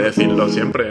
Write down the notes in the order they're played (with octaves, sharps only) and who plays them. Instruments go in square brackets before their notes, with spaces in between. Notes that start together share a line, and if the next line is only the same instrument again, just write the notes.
[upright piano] E3 G#3 B3 D#4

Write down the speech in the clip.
decirlo siempre,